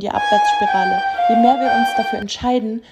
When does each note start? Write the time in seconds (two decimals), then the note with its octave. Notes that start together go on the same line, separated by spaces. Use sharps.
0.16 G#5
0.66 G5
1.15 F5
1.64 G5